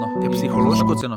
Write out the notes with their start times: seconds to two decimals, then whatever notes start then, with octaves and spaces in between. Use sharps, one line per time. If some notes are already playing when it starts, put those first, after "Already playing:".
Already playing: B3 A5
0.15 F#3
0.53 A2 B5
0.73 B5